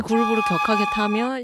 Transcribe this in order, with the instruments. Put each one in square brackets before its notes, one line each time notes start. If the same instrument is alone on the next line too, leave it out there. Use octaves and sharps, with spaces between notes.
[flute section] G#5 D6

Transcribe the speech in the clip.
groove를 격하게 타며